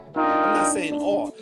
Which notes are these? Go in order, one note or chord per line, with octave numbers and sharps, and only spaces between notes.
D#4 F4 A#4 D#5 G5
D4
D#4
D4
D4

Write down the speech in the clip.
I'm not saying all.